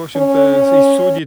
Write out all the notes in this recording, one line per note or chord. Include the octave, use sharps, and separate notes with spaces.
C#4
C#4